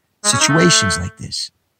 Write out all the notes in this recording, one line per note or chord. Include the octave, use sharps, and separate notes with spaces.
G#3
C#4
D#4
A3